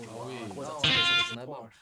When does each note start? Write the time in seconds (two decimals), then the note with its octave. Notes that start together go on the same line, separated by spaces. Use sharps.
0.84 D#3
0.90 C4
0.95 F4